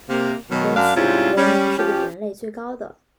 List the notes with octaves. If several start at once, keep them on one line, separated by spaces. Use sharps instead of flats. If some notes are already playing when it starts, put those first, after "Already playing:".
C3 A#3
B2 D#3 F#3
F#2 D4 F5
G#2 C3 G3 C#4 E4 F4
G3 C#4
F3 C#4 G4